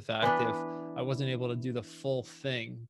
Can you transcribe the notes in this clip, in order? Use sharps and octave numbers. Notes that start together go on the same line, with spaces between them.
E3 B3 D4 B4